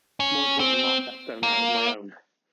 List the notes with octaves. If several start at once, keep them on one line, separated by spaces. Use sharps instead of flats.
C#4
C4
A#3